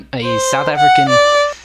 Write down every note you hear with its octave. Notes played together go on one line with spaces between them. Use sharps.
C5
F#5
D5